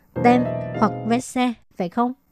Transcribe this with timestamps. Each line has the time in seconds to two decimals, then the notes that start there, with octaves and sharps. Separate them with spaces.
0.16 E2 B2 F#3 A#3 D4 C5
0.26 D5
0.35 D#5
0.45 E5
0.74 B2 G#3 C4 D#4 F5